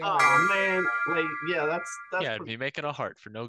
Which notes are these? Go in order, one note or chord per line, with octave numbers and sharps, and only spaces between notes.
D6 F6 G#6 B6 C7 D7